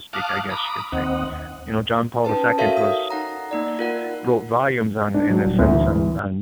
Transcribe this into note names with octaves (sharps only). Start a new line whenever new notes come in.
F5 A5 D6 D#6 F6 F#6
A#5 B5 D6 D#6
D#2 C4 D#5 F#5
C#4 D#4 B4 A5
F#4 A4 A#4 C#5 E5 F5
D#6
D#4 F#5 A#5
A#3 D#4 D5
F4 A#4 F#5
D4
F#3
D#1
D2
E3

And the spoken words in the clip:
speak. I guess you could say. You know, John Paul II was wrote volumes on, in a sense, on, on